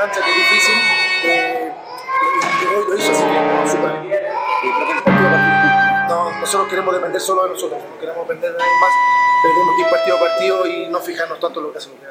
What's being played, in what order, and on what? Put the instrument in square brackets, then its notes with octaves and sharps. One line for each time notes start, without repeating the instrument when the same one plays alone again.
[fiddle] F#4 F#5
[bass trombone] D#3 [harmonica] F#3 A3 D4 [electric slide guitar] D#4
[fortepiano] G2 C#3 [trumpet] G5
[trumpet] G#4
[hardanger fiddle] B5
E5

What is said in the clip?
cancha que es difícil. Eh, hoy lo hizo, así que no, súper bien. Partido a partido. No, nosotros queremos depender solo de nosotros, no queremos depender de nadie más, pero tenemos que ir partido a partido y no fijarnos tanto en lo que hacemos.